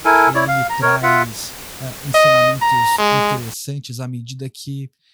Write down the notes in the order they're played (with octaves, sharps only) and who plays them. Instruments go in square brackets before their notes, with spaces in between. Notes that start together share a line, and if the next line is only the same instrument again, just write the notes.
[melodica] E4 A4 A#4 G#5
E4 C#5 D5
F5
A#5
A#4 C#5
F4 E5 F#5
[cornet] D#5
A#5
G#3